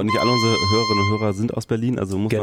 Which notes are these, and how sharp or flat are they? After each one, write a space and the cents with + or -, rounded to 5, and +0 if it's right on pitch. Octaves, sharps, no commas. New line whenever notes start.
C6 +10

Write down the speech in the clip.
und nicht alle unsere Hörerinnen und Hörer sind aus Berlin, also muss genau.